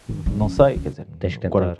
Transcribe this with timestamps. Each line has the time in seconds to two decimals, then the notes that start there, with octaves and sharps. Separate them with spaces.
0.09 D#3
0.26 C3 G3
0.41 F3 C#4
0.57 D3 D#3
0.76 C#2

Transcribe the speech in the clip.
Uhum. Não sei, quer dizer, Tens que agora tentar.